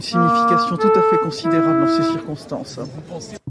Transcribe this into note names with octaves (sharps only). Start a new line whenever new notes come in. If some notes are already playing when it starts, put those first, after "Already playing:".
A#3
A4
E4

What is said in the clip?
signification tout à fait considérable en ces circonstances.